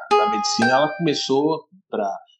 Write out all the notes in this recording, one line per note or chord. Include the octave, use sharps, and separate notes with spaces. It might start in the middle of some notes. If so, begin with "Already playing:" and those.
G#4
G5